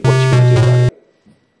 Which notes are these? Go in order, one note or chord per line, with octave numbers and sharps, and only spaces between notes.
C3
B2
A2
B2